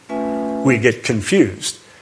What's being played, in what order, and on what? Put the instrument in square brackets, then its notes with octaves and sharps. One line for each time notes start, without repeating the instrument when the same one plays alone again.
[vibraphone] A3 C#4 F4 B4 E5 G#5